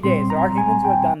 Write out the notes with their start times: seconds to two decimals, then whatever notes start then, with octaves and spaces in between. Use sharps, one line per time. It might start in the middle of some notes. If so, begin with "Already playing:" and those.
0.03 A#2 G3 C4 C6
0.30 A#5
0.58 G#5
0.85 G5